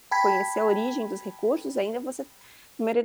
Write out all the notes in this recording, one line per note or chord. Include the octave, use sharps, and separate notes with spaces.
G5 A5 B5 G#6 B6